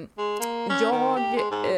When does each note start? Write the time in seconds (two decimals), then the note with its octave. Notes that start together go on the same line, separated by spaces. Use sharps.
0.18 G#3
0.40 A#3
0.70 C#4
0.91 D#3
1.16 G4
1.36 G#3
1.51 G#2